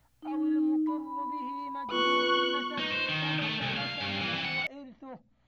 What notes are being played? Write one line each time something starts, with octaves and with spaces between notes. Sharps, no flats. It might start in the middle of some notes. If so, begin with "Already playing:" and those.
D#4
B5
B3 F4 B4 C#6 F#6
D#4
C5
D#3
A3
C2
F5
G2
E3
E3
F#5